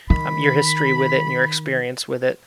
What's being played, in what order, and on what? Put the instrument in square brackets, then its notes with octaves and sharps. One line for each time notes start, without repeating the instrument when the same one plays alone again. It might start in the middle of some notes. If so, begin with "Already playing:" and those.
[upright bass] D#3 [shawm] B5